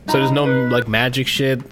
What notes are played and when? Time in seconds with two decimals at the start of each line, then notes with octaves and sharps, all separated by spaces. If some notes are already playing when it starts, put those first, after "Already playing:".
0.08 D#4 A#5 B5
0.45 B4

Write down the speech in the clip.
So there's no like magic shit.